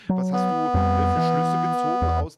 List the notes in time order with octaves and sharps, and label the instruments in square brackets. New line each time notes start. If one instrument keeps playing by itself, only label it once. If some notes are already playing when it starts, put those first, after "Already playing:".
[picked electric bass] F#3
[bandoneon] B3
[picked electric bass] F2 G3
E3
E2